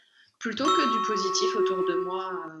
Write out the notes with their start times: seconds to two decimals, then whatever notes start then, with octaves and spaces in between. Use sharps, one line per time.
0.65 F#4 C#6 E6